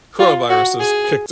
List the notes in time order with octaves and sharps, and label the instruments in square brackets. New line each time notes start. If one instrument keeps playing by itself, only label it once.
[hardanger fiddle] F4
F#4
G#4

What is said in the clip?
coronavirus has kicked